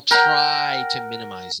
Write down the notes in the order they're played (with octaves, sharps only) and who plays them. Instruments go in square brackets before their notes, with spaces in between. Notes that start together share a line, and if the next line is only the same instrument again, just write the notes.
[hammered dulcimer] A#4 F#5 [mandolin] G5 A#5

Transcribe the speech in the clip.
try to minimize